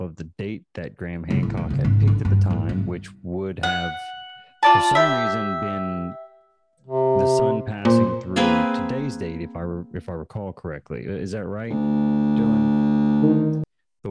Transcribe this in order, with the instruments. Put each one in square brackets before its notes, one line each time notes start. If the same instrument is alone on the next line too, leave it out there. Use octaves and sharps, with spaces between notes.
[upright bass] C#2
A1
D2
C#3
G#1
D3
G2
A1
G2
[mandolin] F#5
F4 D5 A5
G4 E5
[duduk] C3
[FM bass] A#2 [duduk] C5
[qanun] A#3 C4 G#4 B4
[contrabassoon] D2
[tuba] D#3